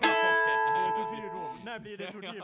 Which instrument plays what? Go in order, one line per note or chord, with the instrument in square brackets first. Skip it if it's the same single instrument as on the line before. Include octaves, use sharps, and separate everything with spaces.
[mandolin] E4 A4